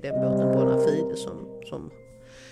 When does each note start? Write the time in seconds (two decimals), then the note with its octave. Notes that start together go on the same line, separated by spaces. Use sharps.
0.11 C3 G3 C4 D#5
0.55 A#4